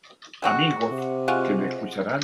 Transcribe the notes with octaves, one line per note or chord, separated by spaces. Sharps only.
G#3 C4 F#4
C3
G#3 F4 F#4